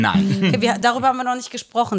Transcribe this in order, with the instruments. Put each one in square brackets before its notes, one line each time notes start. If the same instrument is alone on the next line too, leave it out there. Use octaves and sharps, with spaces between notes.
[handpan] G3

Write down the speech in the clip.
Nein. Okay, wir, darüber haben wir noch nicht gesprochen.